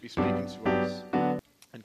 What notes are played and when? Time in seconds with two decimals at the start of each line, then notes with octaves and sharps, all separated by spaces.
0.18 G2 F#3 B3 D4 G4
0.65 G2 F#3 B3 D4 G4
1.13 D3 F#3 B3 D4 F#4